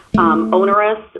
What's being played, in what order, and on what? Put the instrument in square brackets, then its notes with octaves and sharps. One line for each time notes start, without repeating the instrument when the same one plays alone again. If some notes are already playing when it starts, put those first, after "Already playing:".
[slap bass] A3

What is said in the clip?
um, onerous